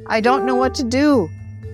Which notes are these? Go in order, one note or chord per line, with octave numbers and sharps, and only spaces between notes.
G4